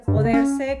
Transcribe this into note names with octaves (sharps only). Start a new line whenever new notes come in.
G2
C#3
A#3
C#4